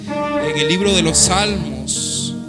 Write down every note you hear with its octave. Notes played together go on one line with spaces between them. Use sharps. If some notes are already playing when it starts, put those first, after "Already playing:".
D4
A#4
D2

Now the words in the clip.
en el libro de los Salmos,